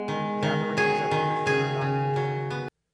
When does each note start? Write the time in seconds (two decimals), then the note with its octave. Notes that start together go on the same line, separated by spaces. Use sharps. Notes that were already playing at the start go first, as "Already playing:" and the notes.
Already playing: G#3 B3
0.08 D#3
0.43 D#3
0.77 F#3 G#4
1.11 D#3
1.46 C#3 G#4
1.81 C#3
2.16 F#3
2.50 B3